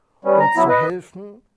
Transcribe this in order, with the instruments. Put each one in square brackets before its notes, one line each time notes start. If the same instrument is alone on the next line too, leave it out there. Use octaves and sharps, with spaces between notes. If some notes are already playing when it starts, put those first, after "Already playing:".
[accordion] G3 B3 C#4
A#5
F#3 B3 E4
B4 D#5